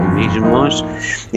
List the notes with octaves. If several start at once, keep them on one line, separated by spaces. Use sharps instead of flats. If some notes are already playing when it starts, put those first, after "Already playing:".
Already playing: G1 F2 D3 F3
A2 F3 A#3 D#4